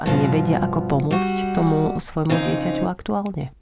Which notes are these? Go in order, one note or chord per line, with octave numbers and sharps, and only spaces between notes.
G2 B2 F3
G3 F#4
F2 C#3 C4 D#4